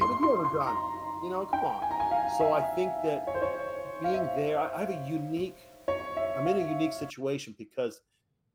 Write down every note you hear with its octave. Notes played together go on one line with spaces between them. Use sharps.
C6
C6
C6
A#5
G5
G#5
A#5
G#5
F5
E5
C#5
C5
C#5
F5
E5
C#5
E5
F5